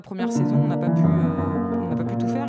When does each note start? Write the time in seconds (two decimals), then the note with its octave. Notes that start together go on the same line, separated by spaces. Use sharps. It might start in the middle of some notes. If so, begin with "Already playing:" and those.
0.19 A#3
0.35 D3
0.53 D3
0.69 A#3
0.87 E3
1.04 F#2
1.21 B3
1.38 F#2
1.55 A#3
1.72 A#3
1.89 A#2
2.06 A#2
2.23 A#3